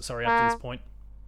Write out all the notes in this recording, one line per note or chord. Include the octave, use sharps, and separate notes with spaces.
A#3